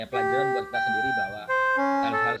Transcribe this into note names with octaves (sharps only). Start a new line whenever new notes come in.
G4
G5
C5
C#4
A4